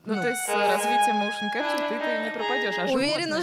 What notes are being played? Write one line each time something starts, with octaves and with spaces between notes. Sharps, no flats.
F#5
G#3 A#4
G#5
D4 E4
D#4
G#4 A#5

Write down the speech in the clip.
Ну, то есть с развитием motion capture ты-то не пропадешь. А уверена, животные?